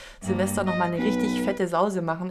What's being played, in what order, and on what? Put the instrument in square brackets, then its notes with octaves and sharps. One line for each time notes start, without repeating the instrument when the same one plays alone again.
[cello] G2 A#3
D#5
[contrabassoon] B1 [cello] B4